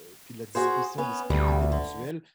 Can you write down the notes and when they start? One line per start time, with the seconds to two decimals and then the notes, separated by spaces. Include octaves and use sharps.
0.55 F#4 G#4 C5
0.98 B3 C#4
1.30 D2 G3
1.72 D3